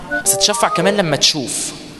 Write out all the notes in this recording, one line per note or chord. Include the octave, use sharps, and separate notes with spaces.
D4 D5 F5 F#6
G4 D5 G5
A#5 D6
D#6
G#4 A#4 C5 D#5